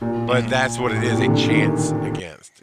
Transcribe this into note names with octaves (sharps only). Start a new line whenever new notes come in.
A#2
A2
A2
A#2
C3
D3
D#3